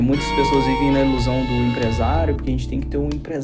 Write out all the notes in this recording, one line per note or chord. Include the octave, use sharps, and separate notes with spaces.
F#3 D4 E4 A#4 C#6
G5
A4 C#5
D2 D4
E2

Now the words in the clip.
muitas pessoas vivem na ilusão do empresário, porque a gente tem que ter um empresário